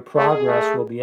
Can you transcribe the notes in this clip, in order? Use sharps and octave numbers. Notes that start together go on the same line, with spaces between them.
A3 G#4
A3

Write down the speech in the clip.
progress will be